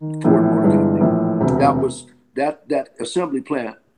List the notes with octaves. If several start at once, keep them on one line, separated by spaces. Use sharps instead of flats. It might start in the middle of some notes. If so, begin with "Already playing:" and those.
Already playing: D#3
A#1 A2 E3
G1 G2 E3 G#3
A#1 A2 E3
E1 D2 C3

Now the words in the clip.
Ford Motor Company. That was that that assembly plant